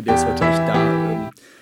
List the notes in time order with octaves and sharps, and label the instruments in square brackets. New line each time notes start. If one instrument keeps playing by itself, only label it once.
[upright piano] E2 [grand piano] G4 G5
[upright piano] E3 [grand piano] E4 E5
[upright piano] E3 [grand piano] G4 G5